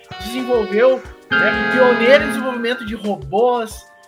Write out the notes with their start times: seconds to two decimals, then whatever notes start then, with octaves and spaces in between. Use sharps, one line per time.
0.12 F#4
1.32 A3 C4 G#4 F6 G6